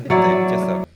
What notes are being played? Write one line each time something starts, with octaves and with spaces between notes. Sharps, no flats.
F#3 E4 D5